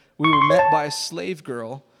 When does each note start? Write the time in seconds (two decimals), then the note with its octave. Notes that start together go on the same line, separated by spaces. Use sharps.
0.24 C#6
0.33 C6
0.42 C#6
0.50 C#5
0.59 A5